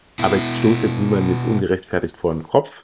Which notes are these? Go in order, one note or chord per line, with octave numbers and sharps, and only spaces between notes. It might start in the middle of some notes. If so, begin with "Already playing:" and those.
B2 E4